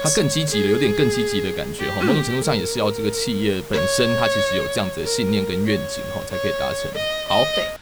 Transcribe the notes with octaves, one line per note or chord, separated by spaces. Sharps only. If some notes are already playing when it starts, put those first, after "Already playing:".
Already playing: C#5
G#4
G4
A#4
C#5
A#4
C#5
C#5
D#5
D#5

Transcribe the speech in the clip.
它更积极了，有点更积极的感觉哈。某种程度上也是要这个企业本身它其实有这样子的信念跟愿景哈，才可以达成。好，对。